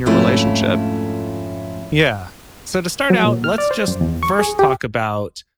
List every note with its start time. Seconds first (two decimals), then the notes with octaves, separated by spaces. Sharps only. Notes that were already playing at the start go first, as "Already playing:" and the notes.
0.06 F2 G#2 A3 C#4 E4 F4
3.10 F#3
3.25 A#2
3.44 F6
3.58 D5
3.71 C5
3.88 F#2
4.01 E2
4.23 C#6
4.39 G#4
4.59 G4